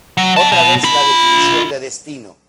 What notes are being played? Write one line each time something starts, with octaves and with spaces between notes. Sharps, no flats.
F#3
D#5 A5
B2
F4 B5